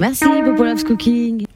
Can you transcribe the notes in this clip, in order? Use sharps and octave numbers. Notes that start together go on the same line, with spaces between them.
D#4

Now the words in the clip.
Merci, Popo Loves Cooking.